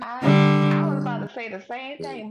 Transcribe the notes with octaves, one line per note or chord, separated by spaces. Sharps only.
D3 G3